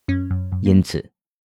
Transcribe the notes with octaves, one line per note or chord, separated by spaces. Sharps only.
F#2 C#4
F#2
F#2
A#3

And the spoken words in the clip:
因此，